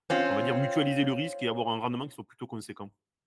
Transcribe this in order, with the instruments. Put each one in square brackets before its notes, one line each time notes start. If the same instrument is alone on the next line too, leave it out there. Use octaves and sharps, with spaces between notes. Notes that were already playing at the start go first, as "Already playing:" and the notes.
[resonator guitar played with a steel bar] C4 C#4 F4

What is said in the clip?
on va dire mutualiser le risque et avoir un rendement qui soit plutôt conséquent.